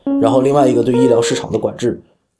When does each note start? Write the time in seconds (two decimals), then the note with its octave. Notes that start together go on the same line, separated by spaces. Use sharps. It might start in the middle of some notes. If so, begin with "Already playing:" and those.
0.07 C#4
0.54 D4
0.94 A#4